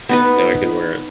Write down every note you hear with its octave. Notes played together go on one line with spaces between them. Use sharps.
B3 D#4 B4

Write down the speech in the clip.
now I can wear it.